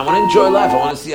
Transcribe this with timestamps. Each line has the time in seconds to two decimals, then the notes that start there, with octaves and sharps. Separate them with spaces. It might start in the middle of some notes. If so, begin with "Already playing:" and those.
0.08 F4 A#5
0.34 C4
0.47 A5
0.58 A4 F#5
0.70 A5